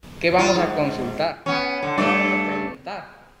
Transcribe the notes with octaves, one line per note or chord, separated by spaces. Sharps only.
F4
G#2
B3 C#4
D3
G2 A3 D5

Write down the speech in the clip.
¿Qué vamos a consultar? ¿Qué vamos a preguntar?